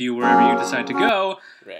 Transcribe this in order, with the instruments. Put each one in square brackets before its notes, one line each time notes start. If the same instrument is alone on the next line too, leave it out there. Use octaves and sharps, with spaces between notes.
[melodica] F#3 A#3 C#4 G#4
C#4 F#4